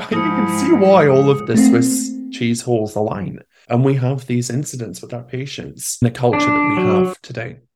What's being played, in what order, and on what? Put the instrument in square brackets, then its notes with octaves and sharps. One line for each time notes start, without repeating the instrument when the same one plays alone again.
[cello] G#2 [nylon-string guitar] F3 [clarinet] E4 [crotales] D#6 C#7
[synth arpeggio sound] A3 A#3 C4
[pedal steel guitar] D4
F#3